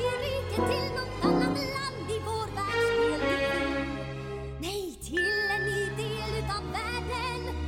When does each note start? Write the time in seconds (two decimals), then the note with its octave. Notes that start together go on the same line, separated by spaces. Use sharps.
0.04 B4
0.57 A#3 E4 F#4 B4 C5
1.23 F3 B3 C#4 D#4 F4 A4
2.69 A#4
3.20 C#4
5.17 A6